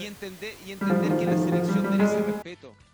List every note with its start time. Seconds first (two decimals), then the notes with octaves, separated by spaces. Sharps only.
0.81 G3
0.90 F3
1.05 D#3
1.11 F3
1.27 F3
1.31 D#3
1.52 F3
1.69 G3
1.84 G3
2.00 G#3